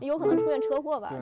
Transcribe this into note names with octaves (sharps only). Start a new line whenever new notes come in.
G#4
E4
A4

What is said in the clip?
有可能出现车祸吧？